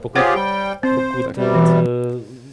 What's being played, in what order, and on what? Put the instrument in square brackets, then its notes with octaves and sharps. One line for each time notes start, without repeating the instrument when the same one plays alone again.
[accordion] F4 G4 G#4 [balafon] C5 C#5 F#5
[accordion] G3 G5
[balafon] C4 [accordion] C5
[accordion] C3 G3
[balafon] E3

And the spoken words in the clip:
pokud, pokud tak eh,